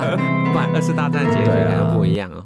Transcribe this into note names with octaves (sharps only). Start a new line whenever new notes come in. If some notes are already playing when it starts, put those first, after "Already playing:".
Already playing: C3 E3 G3 G#3 C#4 G4
C4 C5
B3 B4
A4
A2 E3 A3 A#3 A#4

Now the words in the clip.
不然二次大战结局可能不一样哦。